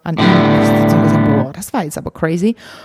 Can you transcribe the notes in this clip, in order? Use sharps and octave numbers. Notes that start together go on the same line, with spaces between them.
A2 D3 G3 B3